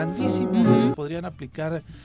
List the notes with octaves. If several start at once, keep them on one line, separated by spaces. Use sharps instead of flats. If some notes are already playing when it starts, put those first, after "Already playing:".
Already playing: C#4 G#4
G#2 F#3
B2 C#4 G#4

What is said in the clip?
Grandísimo donde se podrían aplicar